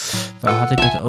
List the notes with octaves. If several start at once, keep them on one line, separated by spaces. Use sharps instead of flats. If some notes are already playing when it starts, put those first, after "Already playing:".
A2 F#3
F4 A4 B4 F#5 E6
B1 F4 E5 G#5 A5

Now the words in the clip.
Waar had ik het ook